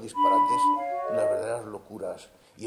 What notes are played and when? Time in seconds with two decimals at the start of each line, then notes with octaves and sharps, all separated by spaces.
0.15 D4 B5
0.30 D4
0.45 D4 B5
0.60 D4
0.75 C#5 F5
0.89 F#4
1.04 A4 D#5
1.19 C#5